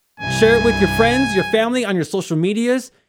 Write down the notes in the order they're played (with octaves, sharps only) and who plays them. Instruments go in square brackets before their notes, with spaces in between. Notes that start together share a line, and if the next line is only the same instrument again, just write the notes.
[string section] C2 G2 E3 [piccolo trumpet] G#5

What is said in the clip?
Share it with your friends, your family, on your social medias.